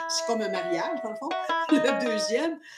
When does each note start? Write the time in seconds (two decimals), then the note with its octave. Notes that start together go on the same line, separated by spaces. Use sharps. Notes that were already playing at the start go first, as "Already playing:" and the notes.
Already playing: E4
0.18 E5
0.55 F#4
1.31 F#4 E5
1.43 D#5
1.49 E4
1.55 E5
1.68 D#4 D#5
1.88 C#4
2.06 D#4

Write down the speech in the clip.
C'est comme un mariage, dans le fond. Le deuxième,